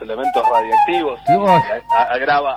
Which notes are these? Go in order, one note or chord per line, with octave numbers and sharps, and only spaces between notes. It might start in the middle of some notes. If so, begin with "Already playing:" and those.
F#5
G5
A5
A#5
A5
G#5
G5
F5
A#5
A#5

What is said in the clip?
elementos radiactivos, agrava,